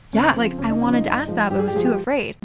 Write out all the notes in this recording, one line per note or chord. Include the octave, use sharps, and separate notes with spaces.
C#2 C#4
C4
C#3 F3
C4
C#2 C#4
D#4
C#3 F3 C#4
D#4
G2
F3 G#3
G2 G4
G#4
G4
F3 G#3 G#4
G4